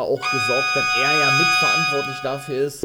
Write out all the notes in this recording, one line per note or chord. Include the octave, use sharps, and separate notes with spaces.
F#5 D#6 G#6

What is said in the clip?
auch gesorgt hat, er ja mitverantwortlich dafür ist.